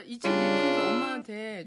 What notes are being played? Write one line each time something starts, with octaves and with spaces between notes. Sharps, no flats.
C#3 G3 D4 F4
E6